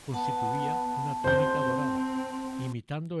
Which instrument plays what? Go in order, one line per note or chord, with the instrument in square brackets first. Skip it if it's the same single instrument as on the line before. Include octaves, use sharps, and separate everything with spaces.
[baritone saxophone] B3 [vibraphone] F#5 A5
[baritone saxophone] C4 [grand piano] C5 G6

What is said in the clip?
constituía una túnica dorada, imitando